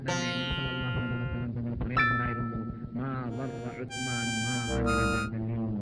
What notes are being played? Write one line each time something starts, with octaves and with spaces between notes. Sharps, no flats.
F3
E6 A6 D7
A#3
G5
C2
D#6 F6